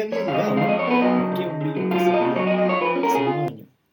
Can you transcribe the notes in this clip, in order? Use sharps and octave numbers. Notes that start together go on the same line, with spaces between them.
F2 C#5
F2 F5
D#5
G#3
F2 F5
F2 D#5
C#5
B3 B4
F#3 D#5
C#3
C#3
C#3
C#3
F#3
F4 F5
F4
D#5
A#2
F#3 C#5
D#5
F#3
D#5
F4 C#5
F3 B4
C#4
A#4
C#4 G#4
F4